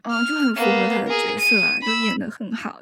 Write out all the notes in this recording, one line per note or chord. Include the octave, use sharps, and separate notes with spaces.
F6
A#3 B3
G#4 A#4
D#7
B5 E6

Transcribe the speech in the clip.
嗯，就很符合她的角色啊，就演的很好。